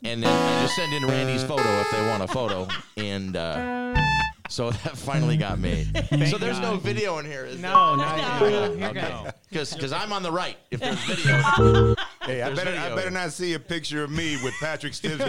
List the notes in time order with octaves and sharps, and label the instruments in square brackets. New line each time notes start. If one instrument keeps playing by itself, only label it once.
[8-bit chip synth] E3 B3 C#4
B5
C3
G#4 A4
[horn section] B3
[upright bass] B1 D3 [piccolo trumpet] A5
[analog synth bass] D#3
G#1
D3
F#3
A#2
[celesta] C#6
G#4
[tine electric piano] C#3 G6 C#7
A5 C#6 F6
C#2 A2 G4 A#4 E6